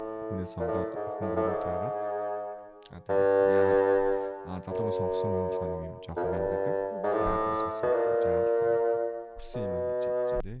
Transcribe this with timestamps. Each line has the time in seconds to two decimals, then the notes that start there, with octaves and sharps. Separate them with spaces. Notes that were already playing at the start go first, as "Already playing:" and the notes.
Already playing: A2
0.60 A#2
0.68 A2
0.95 G#2
1.21 A2
1.37 A2
1.48 G#2
3.09 G2
4.70 F#2
6.16 F2
6.23 F#2
6.32 G2
7.03 G#2
7.13 A2
7.83 B2
7.93 A#2
9.54 B2